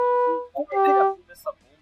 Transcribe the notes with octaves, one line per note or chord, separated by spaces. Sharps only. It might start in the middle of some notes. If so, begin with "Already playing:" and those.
Already playing: B4
G4